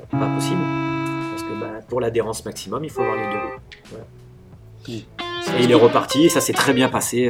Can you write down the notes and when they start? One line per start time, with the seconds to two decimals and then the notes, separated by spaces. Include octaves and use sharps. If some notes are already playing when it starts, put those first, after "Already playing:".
0.13 C#3 E4
2.95 G4 C5 A5 D#6
5.20 F4
5.47 E3 G3
5.70 D4 D#4
6.11 C5
6.55 F#4 B4
6.72 A#4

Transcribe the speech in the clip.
pas possible, parce que bah, pour l'adhérence maximum, il faut avoir les deux roues. Et il est reparti, et ça s'est très bien passé.